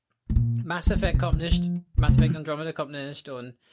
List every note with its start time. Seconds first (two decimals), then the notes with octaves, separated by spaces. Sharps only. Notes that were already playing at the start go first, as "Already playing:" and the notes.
0.30 A2
0.36 A#2
0.87 F3
0.95 E3
1.04 D3
1.14 C3
1.33 D3
1.51 F3
1.98 A#2
2.09 C3
2.18 D3